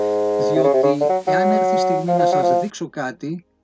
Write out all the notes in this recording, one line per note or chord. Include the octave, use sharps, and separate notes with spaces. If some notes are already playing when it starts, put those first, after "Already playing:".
Already playing: G#2
C3
C#3
C3
C#3
D3
F#3
F#3
F3
F3
F#3
F3